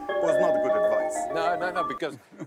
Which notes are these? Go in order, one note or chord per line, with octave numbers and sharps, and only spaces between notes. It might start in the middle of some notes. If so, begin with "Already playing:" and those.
Already playing: D4
G4 D5
C5
D#5
D4
D#5
D4
G#4 D#5
C5 D#5
D#4 G5
D#4 F5
G#4 D#5
C5 F5
D#4 D#6
D#4 D6